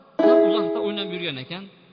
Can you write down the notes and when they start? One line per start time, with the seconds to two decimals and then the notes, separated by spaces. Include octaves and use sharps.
0.19 E4 G#4